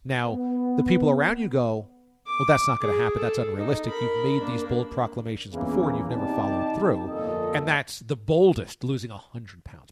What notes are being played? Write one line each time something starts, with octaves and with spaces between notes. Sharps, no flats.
B3
D6
G#4
A4
D#4
A#4 B5
A#3 D4
A#1 E2 C#3 E3 A#3
C3 C4 D#4 G4 D5 A5
G1 F2 A#2 A4 D#5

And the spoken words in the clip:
Now, the people around you go, well, that's not going to happen. That's unrealistic. You've made these bold proclamations before and you've never followed through and that's the boldest, losing 100 pounds.